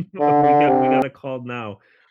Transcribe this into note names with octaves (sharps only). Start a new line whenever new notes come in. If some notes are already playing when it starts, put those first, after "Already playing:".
D3
D3
C3